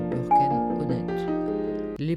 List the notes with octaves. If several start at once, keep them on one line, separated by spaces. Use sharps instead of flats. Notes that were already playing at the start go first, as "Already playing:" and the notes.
Already playing: F3 A#3 D4
F3
D4 G#5
A#3
F3
F3
G4
D#4
G#3
G#3